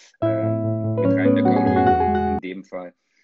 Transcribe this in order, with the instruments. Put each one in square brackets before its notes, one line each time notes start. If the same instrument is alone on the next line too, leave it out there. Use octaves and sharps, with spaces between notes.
[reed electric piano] A2 E4 E5
A2
A2
A2
B4
F#3 C#4 C#5
A3 B3 B4
F#3 F#4 F#5
G#4 G#5
F#2 G#4 G#5
F#4 F#5
E2 F#4 F#5
G#4 G#5
G#3
F#4 F#5